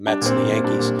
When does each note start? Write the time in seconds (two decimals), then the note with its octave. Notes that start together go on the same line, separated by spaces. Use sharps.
0.07 G3 D4
0.21 A#2 C4
0.36 A#3
0.50 A#2
0.64 G3 D4
0.79 A#2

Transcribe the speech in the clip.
Mets and the Yankees